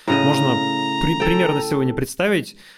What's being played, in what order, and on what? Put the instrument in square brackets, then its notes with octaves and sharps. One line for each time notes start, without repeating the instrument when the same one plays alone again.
[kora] A2 C#3 D#5 [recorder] A#5
[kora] A4 G5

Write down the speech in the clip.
Можно при, примерно сегодня представить,